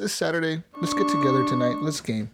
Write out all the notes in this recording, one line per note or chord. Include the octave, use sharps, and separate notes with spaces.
D4 C#6